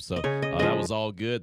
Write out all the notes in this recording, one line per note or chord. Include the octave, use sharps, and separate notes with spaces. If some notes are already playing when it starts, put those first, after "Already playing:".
D#5
C#3 C#5
D#5
F3 G#3 D#5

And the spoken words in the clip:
So uh, that was all good.